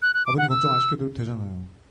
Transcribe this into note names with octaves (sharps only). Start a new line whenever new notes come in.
F#6
F#6
D6
F#5
E6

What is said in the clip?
아버님 걱정 안 시켜도 되잖아요.